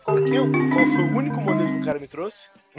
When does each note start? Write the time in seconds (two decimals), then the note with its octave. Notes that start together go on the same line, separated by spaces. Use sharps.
0.08 D3 G4
0.25 C4
0.31 D4
0.43 D3
0.54 F4
0.60 C4
0.71 D4
0.77 A3 D#4
0.95 D3
1.12 A3
1.30 D3
1.48 G3 D#4
1.66 C4